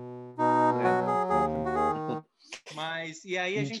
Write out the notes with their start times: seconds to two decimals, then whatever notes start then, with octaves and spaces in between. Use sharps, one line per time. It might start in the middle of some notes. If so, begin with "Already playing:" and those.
Already playing: B2
0.38 B2 D#4
0.84 F#3 F#4
1.07 G#4
1.29 D#2 G#4
1.66 F#4
1.75 D#3 G#4